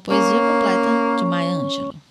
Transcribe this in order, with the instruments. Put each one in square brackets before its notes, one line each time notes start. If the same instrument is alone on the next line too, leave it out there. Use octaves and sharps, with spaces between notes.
[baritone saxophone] A#3 [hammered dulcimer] C#4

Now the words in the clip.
Poesia Completa de Maya Angelou.